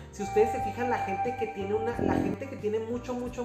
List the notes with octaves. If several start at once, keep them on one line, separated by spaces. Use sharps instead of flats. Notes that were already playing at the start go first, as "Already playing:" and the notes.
G5
F1